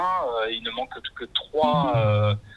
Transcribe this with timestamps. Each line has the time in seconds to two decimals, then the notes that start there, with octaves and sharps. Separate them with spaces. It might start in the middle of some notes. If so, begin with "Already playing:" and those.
1.63 B3
1.73 E3
1.84 D4
1.94 B2
2.04 G#2